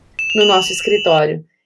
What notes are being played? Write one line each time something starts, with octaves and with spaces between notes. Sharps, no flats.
E7
F7
F#7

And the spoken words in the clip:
no nosso escritório,